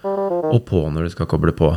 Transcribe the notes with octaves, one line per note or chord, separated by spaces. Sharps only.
G3
G3
F3
D#3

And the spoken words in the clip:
og på når du skal koble på.